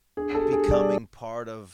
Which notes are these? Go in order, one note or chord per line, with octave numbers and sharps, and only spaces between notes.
D4 G#4
A4
G4
G#4
G3
D5